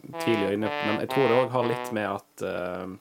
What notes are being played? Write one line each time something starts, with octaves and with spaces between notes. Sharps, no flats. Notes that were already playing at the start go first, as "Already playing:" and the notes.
E3
D3
C3
B2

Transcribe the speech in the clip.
tvil i øynene. Men jeg tror det òg har litt med at uh,